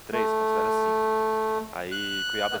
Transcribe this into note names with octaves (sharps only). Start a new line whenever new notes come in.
A3
F#6